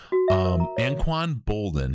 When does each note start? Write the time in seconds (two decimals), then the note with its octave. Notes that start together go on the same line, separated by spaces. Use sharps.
0.12 F#4
0.28 E5
0.45 A#4
0.60 A#5
0.77 C#5